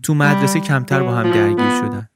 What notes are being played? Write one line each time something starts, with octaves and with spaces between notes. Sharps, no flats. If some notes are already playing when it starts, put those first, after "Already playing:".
G3
F#3
F3
B3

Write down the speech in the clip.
تو مدرسه کمتر با هم درگیر شدن.